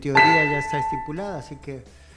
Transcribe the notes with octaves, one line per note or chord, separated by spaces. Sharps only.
A5 B6 E7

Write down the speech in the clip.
teoría ya está estipulada, así que